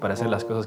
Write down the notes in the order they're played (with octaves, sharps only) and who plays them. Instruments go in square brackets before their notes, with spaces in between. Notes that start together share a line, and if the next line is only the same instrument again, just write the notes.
[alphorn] A#2